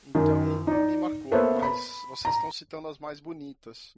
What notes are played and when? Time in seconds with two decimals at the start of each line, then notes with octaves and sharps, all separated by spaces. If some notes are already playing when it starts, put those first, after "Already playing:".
0.15 F#2 D#3
0.67 D#4 D5
1.31 A#3 B3 A4 C5 C#5 E5
1.63 B5
2.25 A#5